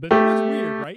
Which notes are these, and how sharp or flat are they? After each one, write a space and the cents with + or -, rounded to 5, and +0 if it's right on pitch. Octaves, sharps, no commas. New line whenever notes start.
A3 +0 G4 +0